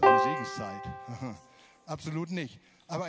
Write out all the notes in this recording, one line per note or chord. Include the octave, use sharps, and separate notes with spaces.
G4 C5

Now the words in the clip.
eine Segenszeit. Absolut nicht. Aber